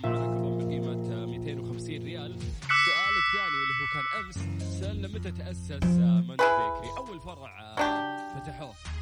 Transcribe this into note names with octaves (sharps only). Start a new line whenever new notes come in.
A#1 A#2 E5
D6 E6 F#6 B6 C#7
F#2 E3
F2
F3
E4 G#4 B4
F#3 D4 G4